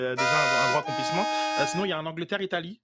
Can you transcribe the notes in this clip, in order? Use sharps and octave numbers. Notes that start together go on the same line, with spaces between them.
B4 D#5 F5
D#4 G#5